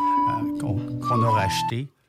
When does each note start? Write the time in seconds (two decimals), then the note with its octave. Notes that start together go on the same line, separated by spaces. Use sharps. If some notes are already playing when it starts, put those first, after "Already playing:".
Already playing: D4 B5
0.17 D4
0.41 D4
0.65 B2
0.90 B2
1.04 D6
1.14 B2 C#6
1.26 B5
1.37 E3 A5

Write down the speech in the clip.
euh, qu'on qu'on a rachetée,